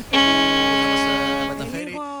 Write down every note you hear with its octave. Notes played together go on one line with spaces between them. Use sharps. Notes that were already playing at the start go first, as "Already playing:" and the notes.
G#3 C#4